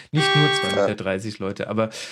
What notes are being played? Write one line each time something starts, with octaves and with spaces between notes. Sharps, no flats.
G4 C#6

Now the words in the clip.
Nicht nur 2,30 Meter 30 Leute, aber